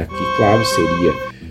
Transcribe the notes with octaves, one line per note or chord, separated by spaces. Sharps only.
C5 C#6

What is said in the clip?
Aqui, claro, seria